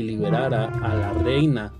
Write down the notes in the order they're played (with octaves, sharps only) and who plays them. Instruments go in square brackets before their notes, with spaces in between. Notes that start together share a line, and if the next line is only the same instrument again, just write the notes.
[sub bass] E3 [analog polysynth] G4
[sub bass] D#3 [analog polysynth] E4 F#4
[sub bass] C3
[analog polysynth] F4
[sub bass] A#2
[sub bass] G#2 [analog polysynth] E4
[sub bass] G2
E2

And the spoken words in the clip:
liberara a la reina